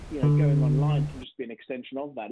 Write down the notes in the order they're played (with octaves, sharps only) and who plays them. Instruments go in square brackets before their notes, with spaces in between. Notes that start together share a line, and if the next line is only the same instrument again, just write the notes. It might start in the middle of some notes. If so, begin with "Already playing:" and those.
[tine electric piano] D3